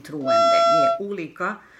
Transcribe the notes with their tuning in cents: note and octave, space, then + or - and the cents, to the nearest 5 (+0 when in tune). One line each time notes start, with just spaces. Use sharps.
E5 +40